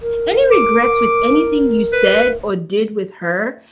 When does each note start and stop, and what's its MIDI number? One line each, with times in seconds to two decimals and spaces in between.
0.02 2.36 70
0.52 1.60 86
1.93 2.28 71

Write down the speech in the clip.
Any regrets with anything you said or did with her?